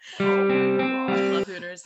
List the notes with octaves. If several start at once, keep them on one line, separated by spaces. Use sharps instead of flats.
G3
C4
C4
G3